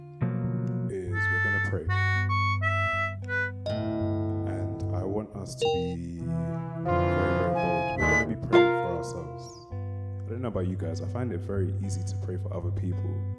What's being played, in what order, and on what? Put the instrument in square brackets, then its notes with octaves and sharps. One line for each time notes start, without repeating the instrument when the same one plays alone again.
[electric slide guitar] B2 F3 F#3 A#3
[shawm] A4
F#4
C#6
E5
B4
[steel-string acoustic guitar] D2 A2 [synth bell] D#5
[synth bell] A#4 G5
[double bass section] E3
[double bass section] F2 D3 [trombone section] E3 F4 [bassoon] F3
[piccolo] G#5
[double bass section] D#2 [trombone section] D3 G#3 A3 [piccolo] B6
[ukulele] F4 A#4 F5 A#5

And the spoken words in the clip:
is we're going to pray. And I want us to be very, very bold. We're going to be praying for ourselves. I don't know about you guys, I find it very easy to pray for other people.